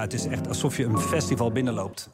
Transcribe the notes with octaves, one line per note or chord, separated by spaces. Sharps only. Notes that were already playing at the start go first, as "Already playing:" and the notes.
Already playing: F#2 D#3 F#3 A3
F#2 D#3 F#3 A3 C4
F#1 F#2 F3 C#6
F3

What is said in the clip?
Het is echt alsof je een festival binnenloopt.